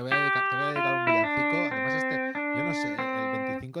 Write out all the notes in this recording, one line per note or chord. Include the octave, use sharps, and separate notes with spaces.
G4
F4
E4
D4
C4
D4
C4